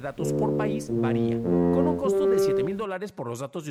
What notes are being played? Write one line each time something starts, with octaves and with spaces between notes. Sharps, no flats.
D2
A#2
F2
G3